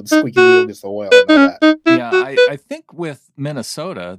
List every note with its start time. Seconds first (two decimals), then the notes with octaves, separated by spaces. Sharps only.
0.12 D#4
0.37 F#4
1.12 B4
1.29 D#4
1.37 C#4
1.62 D#4
1.87 E4
2.12 F#4
2.37 B4